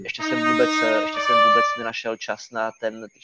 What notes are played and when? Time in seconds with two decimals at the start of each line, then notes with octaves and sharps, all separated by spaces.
0.18 D#4
1.14 D5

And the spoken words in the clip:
Ještě jsem vůbec, eh, ještě jsem vůbec nenašel čas na ten,